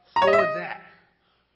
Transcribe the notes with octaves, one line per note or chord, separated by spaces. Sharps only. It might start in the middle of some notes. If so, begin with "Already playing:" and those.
A#5
C#5
D#5
E5
D#5